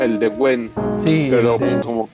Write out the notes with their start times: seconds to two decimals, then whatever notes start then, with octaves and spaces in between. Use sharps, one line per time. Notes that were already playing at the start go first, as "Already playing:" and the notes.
Already playing: D#4
0.76 B1 B2 G#3
1.62 G3 C#4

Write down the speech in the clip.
El de Gwen, Sí, pero de, como